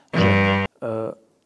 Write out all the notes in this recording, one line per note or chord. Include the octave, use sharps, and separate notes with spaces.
G2